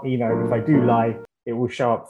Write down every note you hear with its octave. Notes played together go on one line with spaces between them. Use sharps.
A#2 F#3 A3 D4 A#4
A#2 F#3 A3 D4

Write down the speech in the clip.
You know, if I do lie, it will show up.